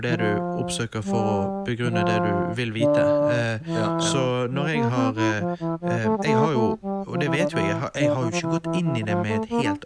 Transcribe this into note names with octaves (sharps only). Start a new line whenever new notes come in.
E3
F3
G3
E3
F3
D3
D3
E3
F3
A#3
C4
E4
F3
E3
F3
A3
G3
A3
A3
G3
F3
E3
D3
E3
D3
E3
F3
E3
E3
E3
E3
F3
A3
A#3
D4